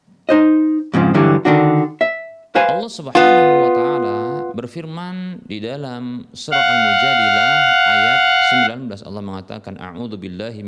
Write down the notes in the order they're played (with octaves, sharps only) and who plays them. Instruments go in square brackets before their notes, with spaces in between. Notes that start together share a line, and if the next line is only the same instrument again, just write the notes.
[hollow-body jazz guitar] D#4 C5 D#5
F2 G#2 C#3 F3
G2 D3 E3 F#3 G3
D3 D#3 D4 F#4
E5
B4 C5 F5 G#5
[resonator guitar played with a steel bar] B3 F4
[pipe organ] F5 F#5